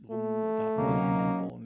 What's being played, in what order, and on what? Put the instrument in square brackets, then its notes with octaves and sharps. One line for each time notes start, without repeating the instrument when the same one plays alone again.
[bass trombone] A3
[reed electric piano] D2 C3 [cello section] F#3 C#4 D#4 [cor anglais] A#3